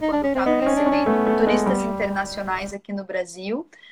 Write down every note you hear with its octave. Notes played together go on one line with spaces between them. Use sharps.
D#4
D4
C#4
C4
B3 D#4
C4
C#4
D4
C#4
D4
A3 B3
A3
G#3
G3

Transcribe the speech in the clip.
Quando eu estava recebendo turistas internacionais aqui no Brasil.